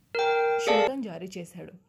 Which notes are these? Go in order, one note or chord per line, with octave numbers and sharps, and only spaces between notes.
A#4 G5
G#4 A4 D5 F5 A5